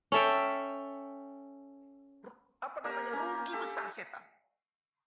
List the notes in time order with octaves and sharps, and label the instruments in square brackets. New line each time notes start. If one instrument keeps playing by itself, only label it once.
[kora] C#4 A4 E5 G5
[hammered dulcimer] A#3 G4 A#4
C#4 A#4
G4 A4